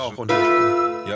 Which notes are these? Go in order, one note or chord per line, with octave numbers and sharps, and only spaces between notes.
A3 F4 B4 E6